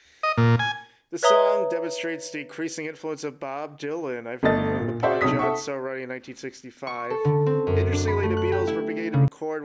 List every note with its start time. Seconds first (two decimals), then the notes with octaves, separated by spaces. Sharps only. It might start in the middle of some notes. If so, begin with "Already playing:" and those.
0.23 D#5
0.38 A#2
0.59 G#5
1.23 B4 C#5 E5 A#5 D#6 G7
4.43 G1 A3 D5 D#5 A6
4.79 A#2
5.03 F#4 G#4 C5 D5 E5 F#5
5.21 B1 C3 C#5 D#6 B6
5.39 A4 E5 F#5 C#6
6.87 C#6
7.10 A4
7.25 D3
7.46 C4
7.67 F#2
7.93 D4
8.08 B5
8.23 A3
8.37 F#6
8.52 G4
8.67 E4
9.13 C#3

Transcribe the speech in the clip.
The song demonstrates the increasing influence of Bob Dylan, I've heard of him, upon John songwriting in 1965. Interestingly, the Beatles were beginning to record